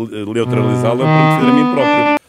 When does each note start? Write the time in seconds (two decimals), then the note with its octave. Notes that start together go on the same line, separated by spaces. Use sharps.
0.44 B2
1.02 D#3
1.43 B3
1.81 D4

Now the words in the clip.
neutralizá-la para me defender a mim próprio.